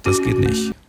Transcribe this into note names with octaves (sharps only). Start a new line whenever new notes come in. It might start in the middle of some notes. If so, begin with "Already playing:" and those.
C#4 F#4
C#4
A3